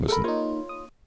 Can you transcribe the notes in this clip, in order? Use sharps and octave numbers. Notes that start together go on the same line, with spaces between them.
A4 A#4 B5
A#3 D#4 F4 C#5
D#6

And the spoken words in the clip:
müssen?